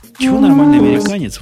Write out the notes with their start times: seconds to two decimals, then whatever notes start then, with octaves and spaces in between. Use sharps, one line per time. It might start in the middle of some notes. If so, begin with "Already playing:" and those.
0.20 C4
0.39 C#4
0.59 D4
0.80 G#3